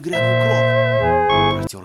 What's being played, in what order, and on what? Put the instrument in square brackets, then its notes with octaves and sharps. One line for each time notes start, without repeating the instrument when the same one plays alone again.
[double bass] A#2 [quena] C5 [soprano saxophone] E5
[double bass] E2 [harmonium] G#4
[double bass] G1 E4 [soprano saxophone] C#6